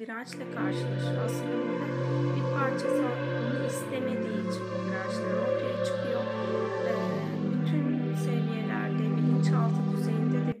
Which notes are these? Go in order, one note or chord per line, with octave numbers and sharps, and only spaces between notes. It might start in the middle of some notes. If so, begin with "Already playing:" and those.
C3 F3 A#3 D4 B4
B4
B4
B4
C5
C#5
B4
C5
B4
A2 F#3 A3 B4
C5
C#5
D5
C5
C5
A4
G4
D#3 G3 B3
G4